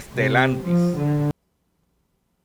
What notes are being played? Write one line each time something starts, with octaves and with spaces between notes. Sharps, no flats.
C3
F3
D3